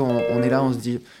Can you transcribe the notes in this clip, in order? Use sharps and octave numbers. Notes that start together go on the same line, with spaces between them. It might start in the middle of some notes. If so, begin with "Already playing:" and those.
D5
A#4
F#4
C4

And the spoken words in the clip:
on, on est là, on se dit,